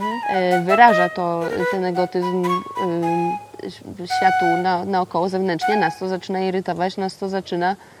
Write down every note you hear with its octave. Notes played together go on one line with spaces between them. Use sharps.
B5
A#5
G#5
F#5
F#5
E5
D#5
B4
A#4
B4
F#5
B5
B5
C#6
B5
G#5
F#5
F#5
G#5